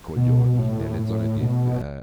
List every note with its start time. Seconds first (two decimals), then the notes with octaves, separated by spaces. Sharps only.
0.16 B2
0.46 B2
0.58 A2
0.99 A2
1.40 B2